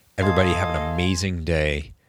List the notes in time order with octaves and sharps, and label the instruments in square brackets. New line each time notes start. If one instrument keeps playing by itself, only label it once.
[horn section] A4 D#5 [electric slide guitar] F5 [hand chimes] G#5 C6 G#6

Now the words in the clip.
Everybody have an amazing day.